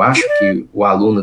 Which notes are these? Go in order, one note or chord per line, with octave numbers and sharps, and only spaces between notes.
E4
B4
D5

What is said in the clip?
acho que o aluno